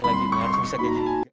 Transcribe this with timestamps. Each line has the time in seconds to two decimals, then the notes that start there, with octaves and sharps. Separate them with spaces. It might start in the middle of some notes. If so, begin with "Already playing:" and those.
0.04 D3 G3 C4 E4 B5
0.13 C6
0.32 C#6
0.41 C6
0.54 C#6
0.78 A#3 D#4 F#4 B5
0.88 A#5
0.97 A5
1.06 G#5